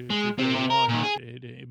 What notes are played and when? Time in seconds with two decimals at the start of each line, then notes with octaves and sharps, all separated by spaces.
0.10 G#3
0.39 C3 C4
0.55 C3
0.70 A#4
0.88 A#2 D#3
1.03 G#4